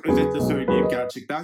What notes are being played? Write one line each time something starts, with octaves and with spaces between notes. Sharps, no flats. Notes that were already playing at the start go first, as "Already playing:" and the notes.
E2 C#3 F#3 G#4 B4
B1 B2 F#3
D#2 D#3 F#3 G#4 B4
B4 D#5